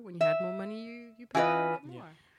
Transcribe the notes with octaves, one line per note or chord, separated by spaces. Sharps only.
E5
E3 F4 G4 B4 D#5